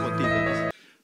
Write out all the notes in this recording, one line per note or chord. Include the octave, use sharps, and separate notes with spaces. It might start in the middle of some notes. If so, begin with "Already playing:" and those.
Already playing: A2 E3 D#6
D#5
E5
C#5